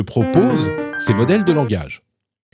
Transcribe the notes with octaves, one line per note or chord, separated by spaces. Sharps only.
C4
B2
D#3
A#4
D4
G6
G2
G3
A#3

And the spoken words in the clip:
proposent ces modèles de langage.